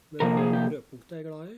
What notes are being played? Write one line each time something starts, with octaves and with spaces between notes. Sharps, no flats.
C3 F3 A#3 A#4
G#4
G4